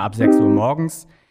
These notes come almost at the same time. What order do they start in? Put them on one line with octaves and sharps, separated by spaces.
C4 D#4 G4